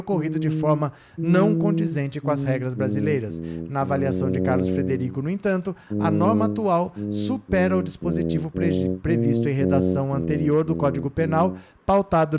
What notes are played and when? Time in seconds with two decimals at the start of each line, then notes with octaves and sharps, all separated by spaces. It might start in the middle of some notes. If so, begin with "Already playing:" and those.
0.13 D#3
1.18 E3
2.23 C#3
2.76 G#2
3.28 E2
3.81 F#2
5.91 G#2
6.96 G#2
7.49 F#2
8.02 E2
8.55 F#2
9.07 A#2
9.60 F#2
10.12 E2
10.65 E2
11.18 F#2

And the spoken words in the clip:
ocorrido de forma não condizente com as regras brasileiras. Na avaliação de Carlos Frederico, no entanto, a norma atual supera o dispositivo previsto em redação anterior do Código Penal, pautado